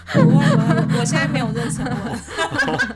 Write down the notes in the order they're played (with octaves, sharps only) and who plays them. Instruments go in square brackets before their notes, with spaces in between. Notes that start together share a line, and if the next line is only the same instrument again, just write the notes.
[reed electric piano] C3 D#3 E3 G#3 B3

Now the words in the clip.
不会不会，我现在没有妊娠纹，